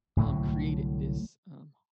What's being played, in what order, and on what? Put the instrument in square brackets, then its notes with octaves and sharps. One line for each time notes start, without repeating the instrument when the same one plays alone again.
[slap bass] C2 A2 D3 F#3